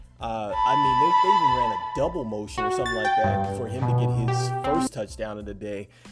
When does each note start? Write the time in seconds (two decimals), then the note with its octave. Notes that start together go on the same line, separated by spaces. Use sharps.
0.51 A5 B5
2.58 F#4
2.86 A6
3.05 G5
3.24 G2
3.82 B2
4.28 G4
4.64 C4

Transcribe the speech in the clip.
Uh, I mean, they, they even ran a double motion or something like that for him to get his first touchdown of the day.